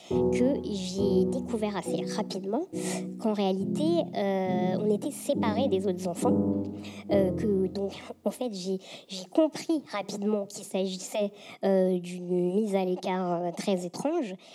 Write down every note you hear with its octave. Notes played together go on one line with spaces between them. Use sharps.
E2 B2 F#3
E2 B2 F#3
D#3 F#3 B3
D#3 F#3 B3
C3 F3 G#3
C3 F3 G#3
G2 D#3 G#3 B3 D4
G2 D#3 G#3 B3 D4
F2 C3 D#3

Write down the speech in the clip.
que j'ai découvert assez rapidement qu'en réalité, on était séparés des autres enfants. Euh, que donc en fait j'ai compris rapidement qu'il s'agissait euh, d'une mise à l'écart euh, très étrange.